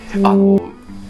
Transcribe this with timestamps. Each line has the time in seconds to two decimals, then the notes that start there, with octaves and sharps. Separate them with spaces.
0.15 G3